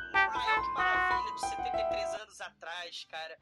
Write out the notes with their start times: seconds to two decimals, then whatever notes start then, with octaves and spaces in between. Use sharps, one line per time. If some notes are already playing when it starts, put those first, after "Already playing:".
Already playing: F#6 G6
0.14 G4 A5
0.35 B5
0.47 A4
0.57 C6
0.78 F#4 D#6
0.95 C6
1.11 B5
1.43 G5
1.59 F#5
1.74 E5
1.91 E5